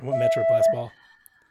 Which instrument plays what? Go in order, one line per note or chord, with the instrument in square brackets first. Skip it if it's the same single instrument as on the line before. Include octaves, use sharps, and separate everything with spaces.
[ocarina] E5